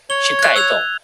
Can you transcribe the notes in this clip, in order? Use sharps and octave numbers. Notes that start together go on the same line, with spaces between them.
C#5 G7
F#6 G#6
E6 G#6 F7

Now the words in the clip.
去带动。